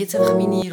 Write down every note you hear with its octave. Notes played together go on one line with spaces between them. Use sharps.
A2 F#3 A#4 C#5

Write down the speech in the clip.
jetzt einfach meine